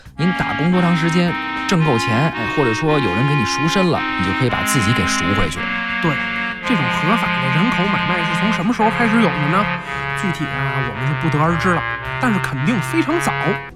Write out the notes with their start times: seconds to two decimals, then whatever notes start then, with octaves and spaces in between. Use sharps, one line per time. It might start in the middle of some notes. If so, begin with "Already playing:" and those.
0.18 A#3 C#4
0.71 C4 D#4
1.25 C4 D#4
1.78 C#4 F4
2.32 D#4 F#4
2.86 C#4 F4
3.93 C4 D#4
4.47 G#3 C4
5.55 F#3 A#3
6.62 F3 G#3
8.78 C#3 F3
9.84 C#3
10.39 C#3
10.92 C3
11.46 A#2
11.99 C3
12.53 C3
13.07 C#3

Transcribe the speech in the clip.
您打工多长时间挣够钱，哎，或者说有人给你赎身了，你就可以把自己给赎回去。对，这种合法的人口买卖是从什么时候开始有的呢？具体啊，我们就不得而知了。但是肯定非常早。